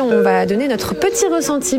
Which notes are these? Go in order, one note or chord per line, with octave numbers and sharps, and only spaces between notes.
A#4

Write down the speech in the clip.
On va donner notre petit ressenti.